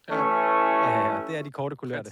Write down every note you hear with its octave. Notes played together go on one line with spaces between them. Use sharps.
A1 E3 A3 C#4